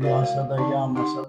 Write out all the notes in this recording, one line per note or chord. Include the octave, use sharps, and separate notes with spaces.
E4 F#4 A#4 D5 E5 F5
G#3 F5
D3 C4 D#4 D5 A5
D#4 G4 F#5 C6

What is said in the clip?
yağsa da yağmasa